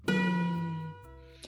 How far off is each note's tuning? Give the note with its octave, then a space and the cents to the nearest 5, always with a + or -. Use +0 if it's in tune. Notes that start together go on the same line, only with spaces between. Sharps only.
B4 -30